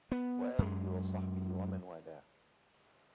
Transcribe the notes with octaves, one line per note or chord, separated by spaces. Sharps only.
B3
F#2 G#3